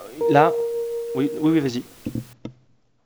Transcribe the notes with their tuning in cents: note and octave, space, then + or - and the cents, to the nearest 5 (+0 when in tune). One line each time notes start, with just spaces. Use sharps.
A#4 +5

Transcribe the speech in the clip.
là, oui, oui vas-y.